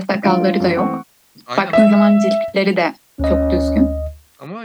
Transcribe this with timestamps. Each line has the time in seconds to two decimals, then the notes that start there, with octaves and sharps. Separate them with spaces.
0.24 F3 D4 F4 D7
0.60 F#2 F#3
0.77 E3 A3 C4 F#5 C#6
1.73 E5
3.20 D2 C#4 D#5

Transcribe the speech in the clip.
sakalları da yok. Aynen, Baktığın aynen. zaman ciltleri de çok düzgün. Ama